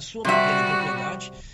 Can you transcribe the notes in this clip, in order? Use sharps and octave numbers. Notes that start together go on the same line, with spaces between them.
C3 G3 F#4 E5